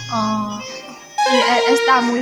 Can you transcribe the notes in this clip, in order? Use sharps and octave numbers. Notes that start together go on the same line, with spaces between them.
G#5
C5
B5
A#4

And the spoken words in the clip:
Ah, y eh, está muy